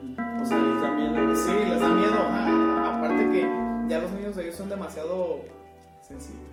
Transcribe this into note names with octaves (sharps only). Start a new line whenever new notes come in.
A#3
C#4 E4 G#4
A#3
C#4 E4 G#4
A#3
C#4 E4 G#4
A#3
C#4 E4 G#4
A#3
D4 F#4
A#3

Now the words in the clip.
O sea, les da miedo, ¿verdad? Sí, les da miedo. Aparte que ya los niños de ellos son demasiado